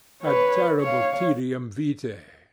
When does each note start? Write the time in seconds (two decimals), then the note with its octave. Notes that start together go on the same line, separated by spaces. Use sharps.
0.24 B4 C#5
0.81 C#5 F5